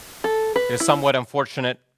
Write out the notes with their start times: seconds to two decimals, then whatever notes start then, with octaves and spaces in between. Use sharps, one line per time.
0.24 A4
0.56 B4
0.80 E4